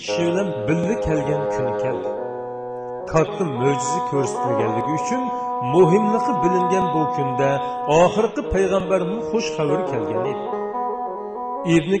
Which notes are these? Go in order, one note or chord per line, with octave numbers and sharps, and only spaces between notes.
G#2
F#2
G#2
B2
F#3
G#3
B3
B3
F#3
G#3
B3
C#4
G#3
B3
G#3
D#3
F#3
D#3
F#3
C#3
D#3
F#3
G#3
B3
G#3
B3
G#3
B3
F#3
G#3
B3
C#4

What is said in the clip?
kishi bilan birga kelgan kuni keldi. Katta mo'jiza ko'rsatilganligi uchun muhimligi bilingan bu kunda oxirgi payg'ambarning xush xabari kelgan edi. Ibn